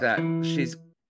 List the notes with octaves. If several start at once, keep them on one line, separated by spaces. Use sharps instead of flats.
E3